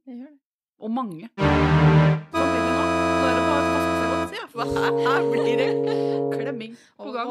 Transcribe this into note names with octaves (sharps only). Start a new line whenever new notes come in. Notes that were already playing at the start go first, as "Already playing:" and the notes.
D#2 D3 D#3 G3
F2 E4 D#6
C#3 A#4